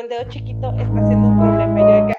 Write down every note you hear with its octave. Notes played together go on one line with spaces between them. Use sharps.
A1
G#3 D#4
E4
D3 F#3 D#5